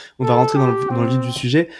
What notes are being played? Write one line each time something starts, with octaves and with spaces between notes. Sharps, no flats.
A4
G4
C4